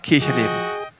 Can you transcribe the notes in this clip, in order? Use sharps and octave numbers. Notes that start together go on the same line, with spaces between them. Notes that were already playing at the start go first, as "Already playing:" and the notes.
F3 F#4 G#4 D#5 G5